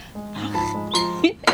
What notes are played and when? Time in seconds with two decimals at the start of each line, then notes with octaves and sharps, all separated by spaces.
0.15 G#3
0.36 G#2
0.54 F3 A5 B5
0.74 G#3
0.94 F3 A#5 C6